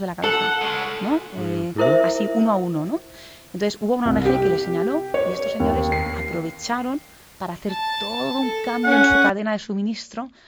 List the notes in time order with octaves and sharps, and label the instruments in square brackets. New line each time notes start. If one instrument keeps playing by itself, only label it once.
[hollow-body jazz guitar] A4 [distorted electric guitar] F#5
[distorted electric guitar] G#3 C#4
[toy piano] E4 A#4 C5 E5
[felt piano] C2
G4
C#5
D#2
C7
[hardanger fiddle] A5
A4
[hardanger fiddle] C#4 G#5 [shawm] F#5